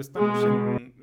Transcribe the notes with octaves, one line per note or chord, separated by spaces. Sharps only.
B2 G#3